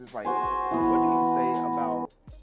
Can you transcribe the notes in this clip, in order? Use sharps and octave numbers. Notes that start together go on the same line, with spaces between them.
F#4 C5 G#5
E3 B3